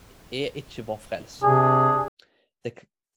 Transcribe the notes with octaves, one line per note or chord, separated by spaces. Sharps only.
C3 D4 G#4